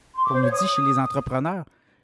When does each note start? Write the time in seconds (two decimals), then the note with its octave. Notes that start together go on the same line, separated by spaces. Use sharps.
0.15 C6
0.24 D6
0.33 C5
0.42 C#5
0.51 D#6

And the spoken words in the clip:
qu'on nous dit chez les entrepreneurs.